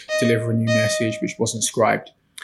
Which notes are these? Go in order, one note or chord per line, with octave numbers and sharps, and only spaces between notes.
D#5
D#5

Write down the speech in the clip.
deliver a new message which wasn't scribed